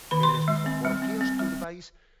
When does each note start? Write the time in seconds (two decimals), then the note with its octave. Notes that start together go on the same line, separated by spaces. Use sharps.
0.11 D#3 B5
0.23 C6
0.29 D#3
0.48 G#3
0.66 C4
0.85 G3
1.02 C4
1.21 C4
1.39 G3